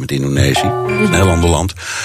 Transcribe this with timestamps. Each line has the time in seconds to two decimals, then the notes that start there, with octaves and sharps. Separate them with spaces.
0.56 B2 F#4 D5 F5 G#5
0.85 G#3 F4 D7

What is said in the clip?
met Indonesië. Een heel ander land.